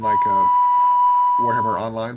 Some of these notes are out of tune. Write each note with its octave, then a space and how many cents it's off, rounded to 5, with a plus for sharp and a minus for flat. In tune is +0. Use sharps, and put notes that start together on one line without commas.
B5 -5